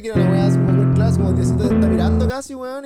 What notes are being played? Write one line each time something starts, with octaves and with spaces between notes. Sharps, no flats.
C3 F3
C3
C3
F2
B2
E2
B3
E2 A3
E2